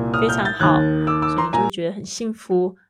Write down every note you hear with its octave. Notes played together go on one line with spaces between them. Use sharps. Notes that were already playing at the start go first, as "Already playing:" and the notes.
Already playing: C2 A#2
D#6 F6
F6 G6
G6 A6
D#2 D#3 F#6 G#6
D6 E6
D6 E6
A#5 C6
A#2 G#5 A#5